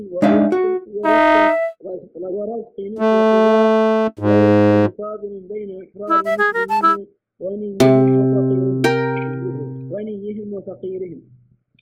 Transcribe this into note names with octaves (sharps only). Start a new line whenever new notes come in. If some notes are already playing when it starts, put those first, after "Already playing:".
G#3 D4 D#4 D5 E5 F5
F#4
D#4 E5
A3
G#2
E4
E5
G#4
A#4
A5
E4
C3
A#4 G5